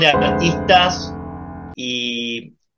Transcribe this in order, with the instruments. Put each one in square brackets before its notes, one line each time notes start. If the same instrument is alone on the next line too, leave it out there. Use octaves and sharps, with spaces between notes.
[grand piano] F1 D2 G#3 B4 C5 F#5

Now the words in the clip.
de artistas y,